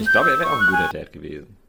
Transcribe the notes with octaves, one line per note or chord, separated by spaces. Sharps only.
G6
E6
C#6
F#6
G#5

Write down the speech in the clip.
Ich glaube, er wäre auch ein guter Dad gewesen.